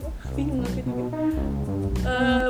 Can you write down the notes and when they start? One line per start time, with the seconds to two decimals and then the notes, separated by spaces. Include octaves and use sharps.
0.25 C2
0.59 B1
0.86 B2
1.13 D#4
1.37 C#2
1.68 G2
1.92 B1
2.14 B3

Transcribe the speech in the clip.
Pak? Bingung aku juga. Eh,